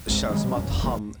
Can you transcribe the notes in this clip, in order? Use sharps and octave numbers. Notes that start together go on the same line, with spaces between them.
G1 C2 G#3 C4
D#3 G3 G#3
B2 F3 G3
D#2 A2 C#4
E1 A1 F2
A1 E3 G3 A#3